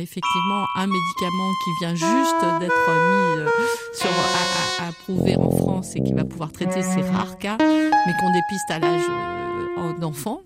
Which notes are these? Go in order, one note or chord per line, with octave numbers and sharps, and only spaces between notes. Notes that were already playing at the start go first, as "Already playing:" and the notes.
B5 C#6 E6 D7 E7 G7
C#6
C6
E4
B4
A#4
F#3 F4 F#4 C5
F1
C2
F#3
D#4
G#5
F4